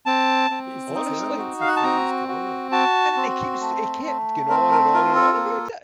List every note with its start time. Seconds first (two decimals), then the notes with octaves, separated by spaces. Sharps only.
0.06 C4 A5
0.50 C4
0.95 D#4
1.39 F#4
1.61 F5
1.67 F#5
1.76 A5
1.83 C4 A#5
2.28 F#4
2.72 F#4 A5
3.17 C4
3.60 A3
4.05 A3
4.49 C4 A#4
4.71 A#4
4.93 F4 A#4
5.15 A4
5.37 A#3